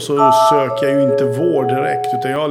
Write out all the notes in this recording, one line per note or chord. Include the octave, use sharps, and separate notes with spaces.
E5 A5 D6 E6
C#5
G#4
G#4 F#5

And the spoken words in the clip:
så söker jag ju inte vård direkt. Utan jag